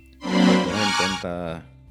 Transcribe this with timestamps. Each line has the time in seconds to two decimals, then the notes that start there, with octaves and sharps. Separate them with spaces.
0.19 F#3 A#3 C4 D4 B5 C6
0.64 G#5 A#5 C#6 D6 F6 F#6